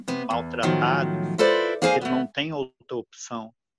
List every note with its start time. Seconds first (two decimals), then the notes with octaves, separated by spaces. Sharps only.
0.08 C3 B3
0.30 E2
0.63 A2 D#3 F3 F#3
1.38 E4 F4 A4 B4 C5 D5
1.82 A#3 G#4 C5 F5 F#5 G#5
2.01 A3 B3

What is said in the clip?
maltratado que ele não tem outra opção